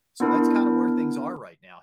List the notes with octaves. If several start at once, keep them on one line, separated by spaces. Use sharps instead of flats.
B3 D4 E4 A#4